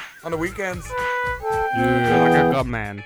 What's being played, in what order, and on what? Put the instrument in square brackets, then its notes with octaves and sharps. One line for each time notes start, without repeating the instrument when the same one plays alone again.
[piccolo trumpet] B4
[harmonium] A4 [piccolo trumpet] G5
[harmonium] C4
E3 B3 G#4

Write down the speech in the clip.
on the weekends. Yeah, like a good man.